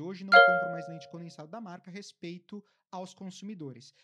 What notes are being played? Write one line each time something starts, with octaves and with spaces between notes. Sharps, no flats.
A#4 C#5 F5 F6